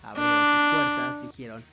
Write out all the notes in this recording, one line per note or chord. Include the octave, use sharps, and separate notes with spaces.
D4